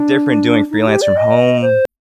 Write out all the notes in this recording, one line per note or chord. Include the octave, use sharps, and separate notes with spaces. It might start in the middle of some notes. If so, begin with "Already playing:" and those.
Already playing: D4
D#4
G4
D5
D#5
C5